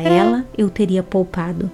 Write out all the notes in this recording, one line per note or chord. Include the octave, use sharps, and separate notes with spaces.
E4
F4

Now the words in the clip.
ela eu teria poupado.